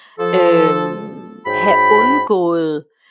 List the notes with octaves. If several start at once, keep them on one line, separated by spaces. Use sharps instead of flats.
F3 A4
G#2 F#3 G5 B5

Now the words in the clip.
øhm, have undgået